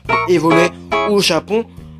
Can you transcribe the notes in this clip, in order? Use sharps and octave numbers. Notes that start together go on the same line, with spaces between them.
A#4 E5 A#5 C#6
E4 G#4 C#5
E4 G#4 C#5